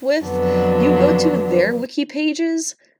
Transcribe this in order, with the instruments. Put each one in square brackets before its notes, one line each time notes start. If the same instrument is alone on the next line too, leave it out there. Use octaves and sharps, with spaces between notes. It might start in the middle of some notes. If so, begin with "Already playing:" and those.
[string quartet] F2 D3 F#3 B3 D4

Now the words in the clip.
with, you go to their wiki pages,